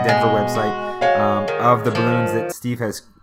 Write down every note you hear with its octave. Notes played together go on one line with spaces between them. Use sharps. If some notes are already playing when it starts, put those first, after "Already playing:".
Already playing: B2 D#5 F#5
G#3
F#4
G#3 C#5 F5
D#3
F3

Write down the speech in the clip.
Denver website, um, of the balloons that Steve has